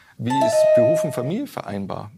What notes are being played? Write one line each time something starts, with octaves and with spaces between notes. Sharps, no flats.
A5
E5
D#5